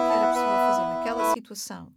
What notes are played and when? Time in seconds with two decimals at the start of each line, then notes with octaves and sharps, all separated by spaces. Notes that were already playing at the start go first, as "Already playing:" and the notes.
Already playing: B3 E4 E5
0.10 A5
0.23 F#5
0.35 B3 B4 E5
0.77 E4
1.18 A3 B4 E5